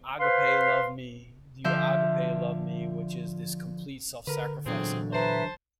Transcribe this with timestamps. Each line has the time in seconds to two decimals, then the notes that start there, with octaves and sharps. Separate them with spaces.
0.20 B4 C5 F5 C6
1.64 D3 F3 E5 F5 G6
4.27 D3 A#4 B4
4.66 E2 A#2 D3 F#3 C4 G#4
5.13 B4 C5 E5 A5 A#5